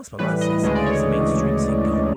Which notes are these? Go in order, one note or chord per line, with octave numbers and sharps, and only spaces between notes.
A2 E3 G3 B4
D#5
D2 C#3 E3 G#3 D#5
D5
C#5